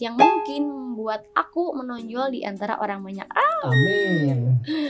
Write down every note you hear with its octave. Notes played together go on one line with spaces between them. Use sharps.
G#4 G#5 A5
A#6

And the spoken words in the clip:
yang mungkin membuat aku menonjol di antara orang banyak. Ah, Amin.